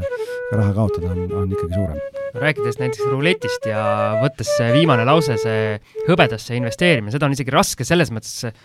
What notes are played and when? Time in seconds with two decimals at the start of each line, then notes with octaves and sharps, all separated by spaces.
0.02 C#5
0.10 B4
0.18 A4
0.26 B4
0.86 G#4
1.00 A4
1.09 B4
1.15 A4
1.29 G#4
1.51 G#4
1.71 E5
1.93 C#5
2.14 C#5
2.35 B4
2.56 G#4
2.78 A4
2.98 G#4
3.20 A4
3.41 B4
3.62 C#5
3.75 C#5
3.83 D5
3.97 D5
4.11 E5
4.47 D5
4.68 D5
4.84 A4
4.89 B4
5.10 A4
5.95 A4
6.16 A4
6.59 C#5
6.80 D5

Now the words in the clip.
raha kaotada on, on ikkagi suurem rääkides näiteks ruletist ja võttes see viimane lause, see hõbedasse investeerimine, seda on isegi raske selles mõttes